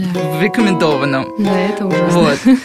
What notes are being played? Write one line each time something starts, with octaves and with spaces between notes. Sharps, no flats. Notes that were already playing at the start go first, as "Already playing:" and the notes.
F#3 B4 C#5
A#3 E4 F#5 B5
C5 B5
G3 G#3
D#3 C5 B5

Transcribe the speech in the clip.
да. в рекомендованном. Да, это ужасно. Вот.